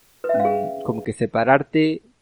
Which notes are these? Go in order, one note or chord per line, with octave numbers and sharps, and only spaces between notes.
B4
E5
C#4
F5
G#4